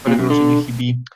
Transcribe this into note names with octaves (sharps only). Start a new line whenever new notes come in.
A#2
F#2
D3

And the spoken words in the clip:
tady vyloženě chybí